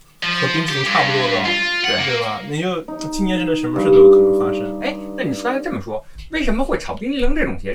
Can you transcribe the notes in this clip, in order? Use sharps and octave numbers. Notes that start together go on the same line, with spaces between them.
F3
G4
G2
F4
F#5
A#3
D#4
G2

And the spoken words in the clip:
和冰淇淋差不多高，对对吧？你就今年真的什么事都有可能发生。哎，那你说来这么说，为什么会炒冰激凌这种鞋？